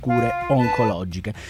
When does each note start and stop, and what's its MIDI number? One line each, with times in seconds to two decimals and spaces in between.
0.07 0.54 65
0.58 0.88 71
0.58 0.88 81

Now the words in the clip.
cure oncologiche,